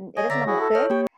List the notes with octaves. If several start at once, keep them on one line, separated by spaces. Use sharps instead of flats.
C#5 D#5 G#5
D3 D5 E5 A#5 A#6
E4 F#4 G#4
A4
C#5 D#5 F6
A#3 G4 G5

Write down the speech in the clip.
eres una mujer